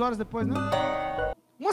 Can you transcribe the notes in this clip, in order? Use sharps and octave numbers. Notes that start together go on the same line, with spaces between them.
G#2 G3 C4
D4 D#6 F#6
D#3 C#5 F#5
G1 B4 F#6